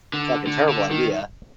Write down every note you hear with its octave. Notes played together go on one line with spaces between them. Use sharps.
D3
D3
D3
D#3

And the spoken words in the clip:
fucking terrible idea